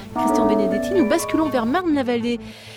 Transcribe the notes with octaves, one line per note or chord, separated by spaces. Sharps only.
B3 D#4 E5 F#5 A#5 D6
B3 D4 A4 C#5
C#4 E5
B3 D5 A6
G#4 B5 D7
D#5 C#6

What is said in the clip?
Christian Benedetti, nous basculons vers Marne-la-Vallée,